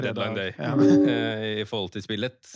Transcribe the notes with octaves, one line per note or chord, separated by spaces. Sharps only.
D4 G4 C#5